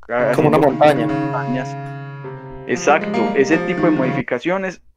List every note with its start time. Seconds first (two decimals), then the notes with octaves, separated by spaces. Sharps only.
0.19 C#3
0.70 D#3
0.83 C#3
0.96 D#3
1.09 C#3
2.24 C3
2.76 F3
2.88 G3
3.01 G#3
3.14 A#3
3.26 G3
3.52 F3
3.78 D#3
3.96 D#3
4.03 C#3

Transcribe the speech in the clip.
Como una montaña. Exacto, ese tipo de modificaciones